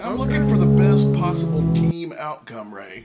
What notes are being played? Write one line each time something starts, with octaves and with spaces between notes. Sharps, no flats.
C#2 C#3 G#3
E3
C#2 B2